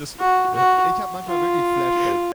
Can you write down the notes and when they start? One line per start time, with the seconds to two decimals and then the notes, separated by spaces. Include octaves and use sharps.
0.19 F#4
0.55 F#4
1.28 F4